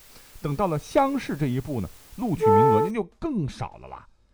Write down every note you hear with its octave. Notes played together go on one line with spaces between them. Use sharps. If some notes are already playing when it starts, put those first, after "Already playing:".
A4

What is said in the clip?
等到了乡试这一步呢，录取名额那就更少了啦。